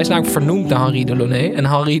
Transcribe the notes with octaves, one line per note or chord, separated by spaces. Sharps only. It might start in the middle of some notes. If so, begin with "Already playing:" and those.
Already playing: E3 G3 B3
A2
G3
D4
D3
D3
F#3
B3
D4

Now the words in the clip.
is namelijk vernoemd naar Henri Delaunay. En Henri,